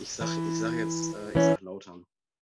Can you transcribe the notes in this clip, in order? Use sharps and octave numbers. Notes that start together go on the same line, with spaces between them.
E3
E3 C#4